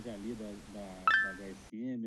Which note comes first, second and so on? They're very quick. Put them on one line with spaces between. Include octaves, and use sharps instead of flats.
E6 A6 G6